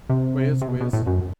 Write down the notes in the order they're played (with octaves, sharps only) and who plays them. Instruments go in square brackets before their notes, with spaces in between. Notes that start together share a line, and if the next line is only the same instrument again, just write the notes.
[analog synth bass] C3
C3
B2
B2
A2
F#2